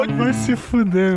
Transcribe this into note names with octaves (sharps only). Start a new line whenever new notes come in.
C#3
A2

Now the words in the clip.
olha vai se fuder,